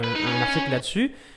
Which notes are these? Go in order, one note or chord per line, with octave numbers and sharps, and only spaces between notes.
B4
D#4
C#4